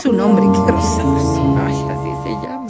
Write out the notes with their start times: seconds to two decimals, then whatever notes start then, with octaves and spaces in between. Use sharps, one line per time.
0.07 A#3
0.26 G3
0.45 F#2
0.65 E2
0.83 A3
1.04 C#3
1.23 E3
1.42 C#2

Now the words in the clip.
su nombre, qué groseros. Ay, así se llama.